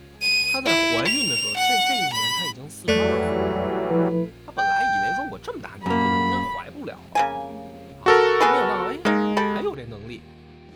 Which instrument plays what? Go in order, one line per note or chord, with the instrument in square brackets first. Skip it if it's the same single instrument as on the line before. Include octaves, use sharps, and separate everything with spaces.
[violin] D#7
E4
F7
F#5
B5
[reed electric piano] F2 D5 F#6 [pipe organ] E3 F#3 G3 [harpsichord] A3
[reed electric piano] F3 E4 B4
[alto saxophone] G5
[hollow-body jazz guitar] F#2 A#3 [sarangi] B5
[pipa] C#3 A#3 G#5
[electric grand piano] F#4 A4 A#4
[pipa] B3 G#4 B4
[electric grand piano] G#3 [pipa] A#3 D#4
[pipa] G4 A4 B5